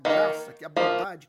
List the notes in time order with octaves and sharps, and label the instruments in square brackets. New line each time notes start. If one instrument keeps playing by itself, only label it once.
[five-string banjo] D#3 A#3
F3 A#3